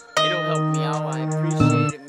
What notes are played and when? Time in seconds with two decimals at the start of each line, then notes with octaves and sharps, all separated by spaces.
0.17 D#3 D#5
1.60 A#2 D3 B3 D4 E6